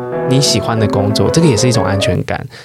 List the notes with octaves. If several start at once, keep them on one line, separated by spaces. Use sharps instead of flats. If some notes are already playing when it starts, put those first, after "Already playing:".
Already playing: B2
E3
A3
C3 C#5
C5
A3
B4
G#3 A#4
C5
C#3 C#5
D5
D#5